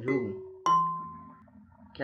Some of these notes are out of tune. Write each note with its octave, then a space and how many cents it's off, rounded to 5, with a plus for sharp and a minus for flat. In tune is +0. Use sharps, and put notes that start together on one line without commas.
F#4 +30
C6 -15